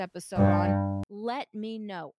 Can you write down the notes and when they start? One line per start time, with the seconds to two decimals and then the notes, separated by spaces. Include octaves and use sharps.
0.36 G2